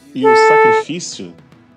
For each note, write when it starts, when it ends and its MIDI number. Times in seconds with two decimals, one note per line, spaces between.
0.23 0.78 69